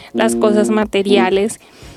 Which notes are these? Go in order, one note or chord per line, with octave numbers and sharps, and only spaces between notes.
A#2
B2
A#2